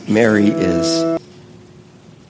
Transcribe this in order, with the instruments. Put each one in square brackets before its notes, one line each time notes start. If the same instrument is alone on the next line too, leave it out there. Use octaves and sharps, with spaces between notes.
[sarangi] E3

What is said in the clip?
Mary is